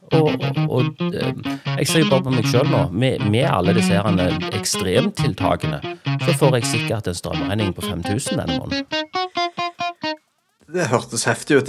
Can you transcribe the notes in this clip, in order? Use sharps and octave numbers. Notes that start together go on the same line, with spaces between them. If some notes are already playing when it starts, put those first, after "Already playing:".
C#3
C3
C#3
D#3
D#3
F3
C3
C#3
C#3
F3
G#3
F#3
D#3
C#3
C#3
C#3
C3
C#3
F3
F#3
F3
F3
C#3
D#3
F3
F#3
G#3
A#3
D#3
C#3
D#3
F3
C#3
C3
C#3
D#3
C#3
D#3
D#3
C#3
F3
G#3
C4
C4
C4
C#4
D#4
F#4
F4
F4
F4
D#4